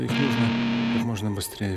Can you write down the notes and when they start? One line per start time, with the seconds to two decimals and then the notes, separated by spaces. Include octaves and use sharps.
0.09 C2 A#3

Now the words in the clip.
их нужно как можно быстрее